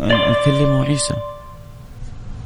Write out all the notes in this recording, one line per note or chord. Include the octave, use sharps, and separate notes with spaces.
D5 C6 D6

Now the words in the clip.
أن كلموا عيسى.